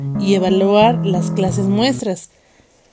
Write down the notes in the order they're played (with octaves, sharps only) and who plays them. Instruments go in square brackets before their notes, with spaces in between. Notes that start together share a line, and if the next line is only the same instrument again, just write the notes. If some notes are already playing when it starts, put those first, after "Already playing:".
Already playing: [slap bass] C#3
G#3
G#3
E3
G#3
B2
B2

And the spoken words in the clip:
y evaluar las clases muestras.